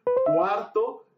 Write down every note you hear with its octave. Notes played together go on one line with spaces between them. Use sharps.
B4
C5
E5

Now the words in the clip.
cuarto.